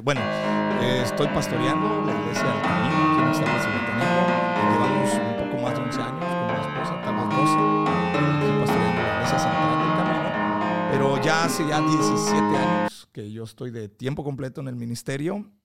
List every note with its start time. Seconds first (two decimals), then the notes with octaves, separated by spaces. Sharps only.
0.16 G#1
0.43 G#2
0.71 G3
0.99 G#1
1.25 G2
1.53 D#3
1.81 G#3
2.08 G2
2.36 G1
2.64 F2
2.90 D#3
3.18 G1
3.46 C2
3.73 A#2
4.01 F3
4.28 C2
4.56 G#2
4.84 G3
5.11 A#3
5.38 D4
5.66 D2
5.93 C3
6.21 F3
6.49 D2
6.76 A#1
7.03 G#2
7.31 D#3
7.58 G#3
7.86 F2
8.14 D3
8.41 G#3
8.69 F2
8.97 F1
9.24 D#2
9.51 D#3
9.79 F1
10.06 A#1
10.34 G#2
10.61 F3
10.89 G#3
11.16 C2
11.43 C3
11.72 D#3
11.99 G#3
12.27 G#2
12.54 F3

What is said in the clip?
Bueno, eh, estoy pastoreando la iglesia del Camino aquí en Ixtapas y Guatanejo. Súper. llevamos un poco más de 11 años con mi esposa, tal Wow. vez 12, aquí pastoreando la iglesia central del Camino. Pero ya hace ya 17 años que yo estoy de tiempo completo en el ministerio,